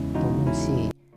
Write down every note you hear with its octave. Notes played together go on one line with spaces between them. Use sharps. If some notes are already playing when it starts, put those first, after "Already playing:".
Already playing: E2 C#3 G#3 C#4 E4
E2 C#3 G#3 D#4 F#4
C#4 E4